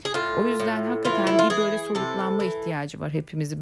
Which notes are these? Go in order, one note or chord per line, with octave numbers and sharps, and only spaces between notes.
G#4
A2 F4
A2
E3 F4
E4
F4
E3 G#4
C3 A4
E3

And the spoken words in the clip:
O yüzden hakikaten bir böyle soluklanma ihtiyacı var hepimizi.